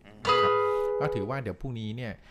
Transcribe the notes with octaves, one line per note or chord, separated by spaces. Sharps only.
G#4 B4 F6